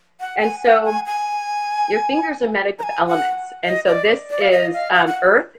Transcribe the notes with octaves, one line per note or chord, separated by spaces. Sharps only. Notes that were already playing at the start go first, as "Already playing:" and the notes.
F#5
G#5
F#5
G#5
G#5
A#5
G#5
F#5
D#5
D5
D5
F5
D#5
F5
F#5
F#5